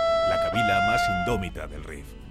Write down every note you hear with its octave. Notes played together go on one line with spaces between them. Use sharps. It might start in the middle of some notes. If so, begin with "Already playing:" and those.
Already playing: E5
F5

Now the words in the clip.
la cabila más indómita del Rif.